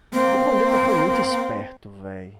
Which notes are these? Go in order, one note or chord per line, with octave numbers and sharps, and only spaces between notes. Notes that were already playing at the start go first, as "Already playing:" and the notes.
A#3 C4